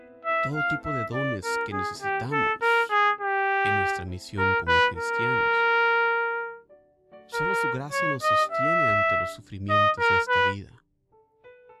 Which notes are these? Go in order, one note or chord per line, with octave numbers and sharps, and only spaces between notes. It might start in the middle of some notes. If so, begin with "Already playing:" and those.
E5
F5
E5
D5
A#4
G#4
G4
A4
A#4
G#4
G4
A#4
B4
A#4
A#4
C#5
D#5
E5
D#5
A#4
B4